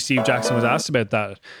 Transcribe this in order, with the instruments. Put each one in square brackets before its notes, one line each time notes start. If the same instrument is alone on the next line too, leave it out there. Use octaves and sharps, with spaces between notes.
[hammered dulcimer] A2 E3 B3 E4 [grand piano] C#5 E5
[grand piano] B4 D5